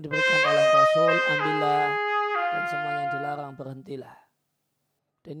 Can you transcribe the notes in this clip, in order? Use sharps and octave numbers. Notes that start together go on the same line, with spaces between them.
C5
D#5
D#5
C5
G#4
F4